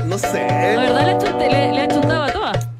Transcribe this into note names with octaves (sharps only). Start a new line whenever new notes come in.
G2 B2 B3 D4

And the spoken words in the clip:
No sé. La verdad le ha chuntado a todas.